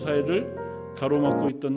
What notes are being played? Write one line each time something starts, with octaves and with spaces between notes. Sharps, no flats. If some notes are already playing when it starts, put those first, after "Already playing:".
Already playing: F2 C3 G3 A#3 C5
C5
C#5
A#4
C5
A#2 F3 G#3 C#4 F4 A#4